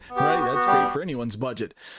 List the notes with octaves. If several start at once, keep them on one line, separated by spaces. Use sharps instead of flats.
B3
G4
F#4
F#4
B3
F#4
G3 G4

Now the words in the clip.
right? That's great for anyone's budget.